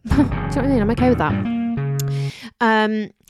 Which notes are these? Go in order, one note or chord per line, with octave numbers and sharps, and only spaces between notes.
D1 F#2 C3 B3
E1 F#2 C#3
E2 A#2 D3
G2 A#2 G3
A#3
C#3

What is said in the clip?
do you know what I mean? I'm okay with that. Um,